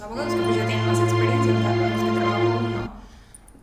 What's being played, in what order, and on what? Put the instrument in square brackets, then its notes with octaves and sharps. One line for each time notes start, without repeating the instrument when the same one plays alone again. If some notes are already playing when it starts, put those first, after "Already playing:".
[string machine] A2 F4 C6